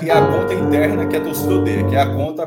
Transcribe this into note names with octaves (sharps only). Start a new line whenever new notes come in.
G#4
G1 A#4
G2 D3
G1 A#4
G2 D3 A#4
G1